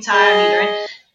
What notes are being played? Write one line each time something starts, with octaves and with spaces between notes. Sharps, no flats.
G#4 D#5